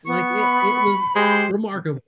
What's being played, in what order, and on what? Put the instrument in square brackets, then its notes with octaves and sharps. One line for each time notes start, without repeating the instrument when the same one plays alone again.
[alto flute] B3 [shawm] C#6
[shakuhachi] B5
[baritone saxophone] G#3 [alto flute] G4 [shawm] C5